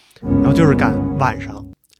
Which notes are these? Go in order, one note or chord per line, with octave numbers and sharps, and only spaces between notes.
G1 C#2 G2 A#3 B3 C#4